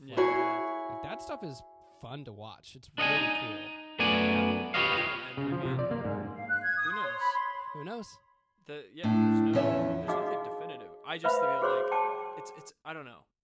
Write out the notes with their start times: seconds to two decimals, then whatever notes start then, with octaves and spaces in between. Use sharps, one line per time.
0.17 E4 F#4 G#4 C#5
2.98 D4 D#5 F#5 G#5
3.17 D#4
3.99 F#2 A3 B3 F#4 D5 G#5
4.74 F4 G4 B4 C#5 D#5 F5
5.37 C#3
5.52 F3
5.65 C3
5.79 D5
5.91 A#3
6.05 G#2
6.34 F5
6.48 F#6
6.63 G#6
6.77 D#6
6.91 C6
7.04 C#5
7.19 B5
7.33 C6
9.03 A2 D4
9.53 E2 F3 C#4 C#5 D#5 E5
10.08 D#4 F#4 G#4 D#5 F5 D6
11.24 B4 C5 E5 F5 B5
11.62 F#4 G#4 C5 C#5 C6 D6
11.92 G5 A5 D6